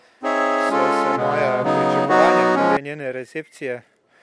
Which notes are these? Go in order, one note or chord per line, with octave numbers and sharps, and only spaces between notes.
C4 D#4 G#4 C#5 E5
G#3 C#4 F4 A4
B2 G#3 B3
C#3 F#3 B3 D#4
F#3 B3 D#4 F#4
F3 G#3 C#4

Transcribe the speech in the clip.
so se moja pričakovanja glede njene recepcije